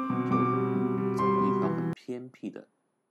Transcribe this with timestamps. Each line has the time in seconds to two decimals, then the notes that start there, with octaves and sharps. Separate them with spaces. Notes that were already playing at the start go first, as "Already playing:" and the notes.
Already playing: C4 D6
0.10 B2
0.31 B2 D6
0.53 G3
0.76 B2
0.98 G3
1.19 G3 C6
1.41 B2
1.63 E3